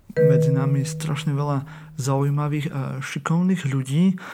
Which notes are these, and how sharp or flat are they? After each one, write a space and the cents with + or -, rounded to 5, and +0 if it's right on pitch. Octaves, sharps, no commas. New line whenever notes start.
D#3 +0 B4 -20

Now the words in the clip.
medzi nami strašne veľa zaujímavých a šikovných ľudí.